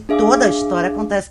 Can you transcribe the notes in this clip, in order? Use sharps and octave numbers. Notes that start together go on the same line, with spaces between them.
D4 G#4 E5 F5 D6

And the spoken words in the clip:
toda a história acontece